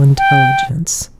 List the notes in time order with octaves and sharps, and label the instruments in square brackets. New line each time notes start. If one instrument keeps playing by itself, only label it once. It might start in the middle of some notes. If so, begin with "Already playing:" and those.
[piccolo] G5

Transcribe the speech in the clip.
intelligence.